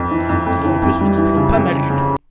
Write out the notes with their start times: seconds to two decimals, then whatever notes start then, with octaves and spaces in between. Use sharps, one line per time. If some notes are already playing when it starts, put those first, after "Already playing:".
Already playing: F2
0.11 E3
0.29 F2
0.46 F2
0.64 E3
0.82 F2
1.01 G3
1.18 E3
1.36 C#3
1.54 F2
1.72 C#3
1.90 C#3